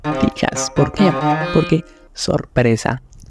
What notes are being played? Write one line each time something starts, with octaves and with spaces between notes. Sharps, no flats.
D3
C3
C3
D3
D3
C3
D3
D#3
F3